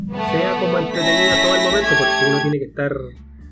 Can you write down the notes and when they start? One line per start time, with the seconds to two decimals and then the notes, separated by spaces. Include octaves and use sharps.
0.13 A3 B3
0.98 A3 C#4 E4 E5 A#6 B6
1.83 A3 G4 G#6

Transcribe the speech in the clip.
sea como entretenida todo el momento porque uno tiene que estar...